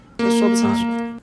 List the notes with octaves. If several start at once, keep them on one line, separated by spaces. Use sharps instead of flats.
A#3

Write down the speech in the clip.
就说不清楚。